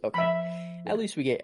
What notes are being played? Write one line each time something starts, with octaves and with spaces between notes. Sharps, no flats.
F3 E5 B5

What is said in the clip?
Okay. Yeah. At least we get.